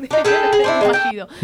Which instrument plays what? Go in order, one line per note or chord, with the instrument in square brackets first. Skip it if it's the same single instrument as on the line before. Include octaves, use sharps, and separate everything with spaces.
[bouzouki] D4 D#4
G#4 A4 B4 G5
G#4
C4 D4 E4
G#3 A#3 C4
A3 G5